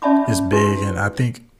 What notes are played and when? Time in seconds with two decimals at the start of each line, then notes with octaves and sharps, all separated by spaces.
0.02 C#4 D5 E5 A5 B5 D6
0.52 D#4 E4 F#4 G#4 B4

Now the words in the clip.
is big and i think